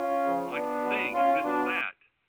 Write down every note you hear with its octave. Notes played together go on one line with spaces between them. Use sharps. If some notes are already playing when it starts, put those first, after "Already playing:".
Already playing: C#4 F4
C#3 F3
B3 D4
B2 F#3
C#4 F4
B2 F#3 B3 D4